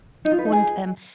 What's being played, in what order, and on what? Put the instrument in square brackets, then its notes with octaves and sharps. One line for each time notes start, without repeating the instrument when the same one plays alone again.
[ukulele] D#4
F4
B4
D#4
G#4